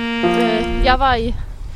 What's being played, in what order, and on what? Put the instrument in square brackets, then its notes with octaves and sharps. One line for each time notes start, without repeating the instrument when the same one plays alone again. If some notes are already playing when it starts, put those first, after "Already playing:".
Already playing: [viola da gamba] A#3
[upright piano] F3